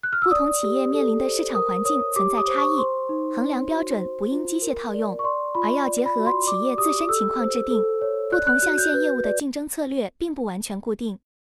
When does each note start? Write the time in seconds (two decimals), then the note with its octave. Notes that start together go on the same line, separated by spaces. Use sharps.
0.03 F#6
0.13 F6
0.22 E6
0.31 D5 D#6
0.63 G4
0.93 A4
1.24 C5
1.54 A#4 D#6
1.85 C#5 D#6
2.16 G4 D6
2.37 D#6
2.47 C5
2.58 C#6
2.78 C5 C6
3.09 D#4
3.39 C#5
3.70 F#4
4.01 C5
4.32 F4
4.62 A#4
4.94 D5
5.19 C#6
5.24 D5 C6
5.55 F4 B5
5.85 D5
6.06 B5
6.17 F#4
6.26 C6
6.47 D5 D6
6.77 G4 D#6
7.09 A4 E6
7.40 C5
7.70 A4
8.02 C#5
8.32 D5 F#6
8.47 F#6
8.62 F#4 F#6
8.78 G6
8.94 B4
9.24 D5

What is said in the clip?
不同企业面临的市场环境存在差异，衡量标准不应机械套用，而要结合企业自身情况制定。不同象限业务的竞争策略并不完全固定，